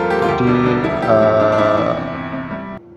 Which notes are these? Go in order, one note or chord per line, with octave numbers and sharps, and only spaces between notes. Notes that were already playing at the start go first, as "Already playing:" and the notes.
Already playing: F2 G3 A#3 F4 A4 A#4 C5
A#3 G4
F4
D2 G4
E1 D4
D3 D4
E1 E4
F3 G4
G2 E4
G2 D4
D4
G2 E4
E2 E4
C3
C3
C3
G3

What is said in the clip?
Jadi uh,